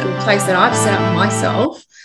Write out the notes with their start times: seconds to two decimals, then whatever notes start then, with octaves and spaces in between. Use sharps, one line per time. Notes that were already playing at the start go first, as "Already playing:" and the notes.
Already playing: C3 D4
0.18 G3
0.45 E3
0.72 A2 A4
0.85 G4
0.99 A2 E4
1.26 G3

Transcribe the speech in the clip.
to a place that I've set up myself,